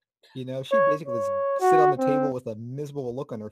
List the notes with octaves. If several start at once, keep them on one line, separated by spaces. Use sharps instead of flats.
C#5
C#5
F#4
C4